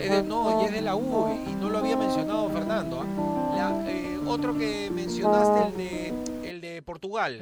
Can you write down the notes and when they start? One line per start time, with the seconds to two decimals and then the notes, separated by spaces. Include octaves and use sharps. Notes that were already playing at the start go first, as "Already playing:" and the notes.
Already playing: D#3
0.09 G3 D#4
0.27 D#4
0.43 A3 A#3
0.60 G3
0.78 D#3
0.95 A#3
1.12 A3 D#4
1.29 C4
1.46 G3
1.64 D#4
1.81 C4 D#4
1.98 D#4
2.15 D#4
2.32 D#4
2.49 G3
2.66 E4
2.84 E3
3.01 G3
3.18 E3 D4
3.36 C4
3.53 G3
3.69 E4
3.87 D4
4.04 D4
4.21 D3
4.38 D4
4.55 D4
4.73 D4
4.90 F3
5.07 A#3
5.24 G#3 D#4
5.42 G#4
5.58 F#3
5.75 F#3
5.93 D#4
6.09 B3
6.27 D#4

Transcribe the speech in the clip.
es de- no, y es de la U y no lo había mencionado Fernando. ¿ah? La, eh, otro que mencionaste, el de, el de Portugal.